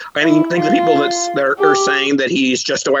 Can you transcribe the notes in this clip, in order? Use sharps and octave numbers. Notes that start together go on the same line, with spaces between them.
E4
F4
G4